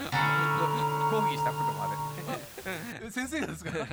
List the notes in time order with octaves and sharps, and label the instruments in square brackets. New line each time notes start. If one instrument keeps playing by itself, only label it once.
[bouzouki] D3 C#4 E4 [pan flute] A#5